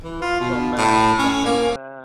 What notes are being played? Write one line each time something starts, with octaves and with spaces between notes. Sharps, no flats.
E3
F4
B2
A2
C#4
A#3